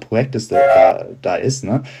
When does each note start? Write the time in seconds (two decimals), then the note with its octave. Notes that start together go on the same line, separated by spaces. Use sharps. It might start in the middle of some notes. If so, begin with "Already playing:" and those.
0.54 C#5 F5
0.68 E5 G5